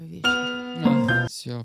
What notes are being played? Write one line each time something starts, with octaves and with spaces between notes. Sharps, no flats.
B3 F6 F7
A#3 C5
B2 F4 G6